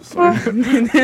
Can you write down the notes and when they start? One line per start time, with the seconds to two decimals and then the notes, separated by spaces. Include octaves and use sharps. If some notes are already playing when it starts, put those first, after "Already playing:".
0.18 F4